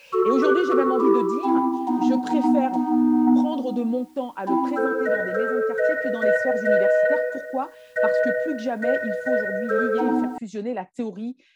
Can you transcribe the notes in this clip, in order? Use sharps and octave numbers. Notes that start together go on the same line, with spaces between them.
F#4 A4
G4 B4
F#4 A4
E4 G4
C4 E4
B3 D#4
B3 D#4
B3 D#4
C4 E4
A4 C5
B4 D#5
A4 C5
B4 D#5
B4 D#5
B4 D#5
B4 D#5
B4 D#5
B4 D#5
A4 C5
B3 D#4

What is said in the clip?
Et aujourd'hui, j'ai même envie de dire, je préfère prendre de mon temps à le présenter dans des maisons de quartier que dans les sphères universitaires. Pourquoi? Parce que plus que jamais, il faut aujourd'hui lier et faire fusionner la théorie